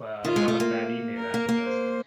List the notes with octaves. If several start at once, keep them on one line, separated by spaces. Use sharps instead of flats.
D#3 F4
G#3
A3
A#3
A#4
A#3
A#3
C5